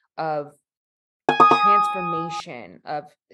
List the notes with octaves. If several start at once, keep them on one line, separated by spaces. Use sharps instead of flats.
G#5
D#6
D#6